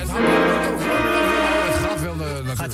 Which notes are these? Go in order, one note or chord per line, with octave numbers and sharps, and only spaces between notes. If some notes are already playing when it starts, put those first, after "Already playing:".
D3 E3 F3 A#3 C4 D#4
E3 D4 D#4 F4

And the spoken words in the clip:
Het houdt bij jou nooit over. hoor. Nou, het gaat wel eh, natuurlijk.